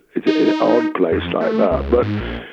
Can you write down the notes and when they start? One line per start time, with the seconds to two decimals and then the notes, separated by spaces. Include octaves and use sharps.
0.27 D#4
1.12 F2
1.41 A3
1.71 C#2
2.02 G#2
2.20 A#1